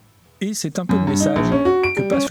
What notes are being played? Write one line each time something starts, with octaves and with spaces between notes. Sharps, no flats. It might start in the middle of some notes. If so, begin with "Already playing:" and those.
F#2
G2
D#4
A#1
C#4
F#4
D7
G3
C#4